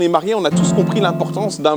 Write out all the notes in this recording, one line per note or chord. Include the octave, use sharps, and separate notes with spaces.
D#3 F3 A3 C4 C#4 E4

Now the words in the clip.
est marié, on a tous compris l'importance d'un